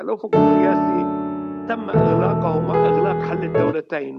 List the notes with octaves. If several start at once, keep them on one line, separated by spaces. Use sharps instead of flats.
F#2 D3 F#3 A3 D4 A4
E1 E2 B2 A3 A4
G#4 B4
B2 A3 D4 A4 C#5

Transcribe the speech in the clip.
الأفق السياسي تم إغلاقه مع إغلاق حل الدولتين.